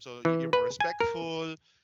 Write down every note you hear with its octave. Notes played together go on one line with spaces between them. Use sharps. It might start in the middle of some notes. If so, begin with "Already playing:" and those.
E3
B4
G#5
A#4